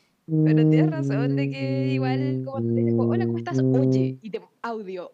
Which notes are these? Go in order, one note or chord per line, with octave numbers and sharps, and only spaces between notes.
D#3
C#3
C3
A#2
C3